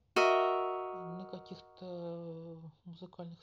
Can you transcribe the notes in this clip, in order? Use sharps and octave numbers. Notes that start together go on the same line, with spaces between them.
F#4 A#4 D#5 E5